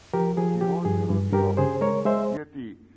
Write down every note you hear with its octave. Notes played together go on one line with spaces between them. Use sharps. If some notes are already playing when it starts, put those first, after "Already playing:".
F3 G4 A#4
F3 G#4
F3 G4
G2 G#4
G2
G2 G4 A#4
C#3 G#4 C5
G#3 A#4 C#5
G#3 C5 E5